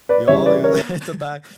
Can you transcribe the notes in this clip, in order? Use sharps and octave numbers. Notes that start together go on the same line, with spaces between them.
B4 D5
C#3 E3 G3 C#5 E5
B4 D5
A#4 C#5